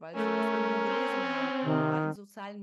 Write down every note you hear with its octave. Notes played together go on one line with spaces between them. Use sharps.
A3 C#4 A#4
C4
C3 D#3